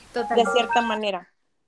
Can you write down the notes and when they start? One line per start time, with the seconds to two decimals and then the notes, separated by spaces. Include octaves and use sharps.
0.19 G#5
0.45 A#4 C#5 G5 D6 F6
0.69 A#5 G6 E7